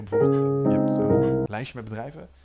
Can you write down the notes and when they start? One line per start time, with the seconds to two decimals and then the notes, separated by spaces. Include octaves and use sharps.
0.12 A#4
0.20 C#3 G#4
0.65 G#3 C4 D#4
0.99 G#4
1.09 C2 A#4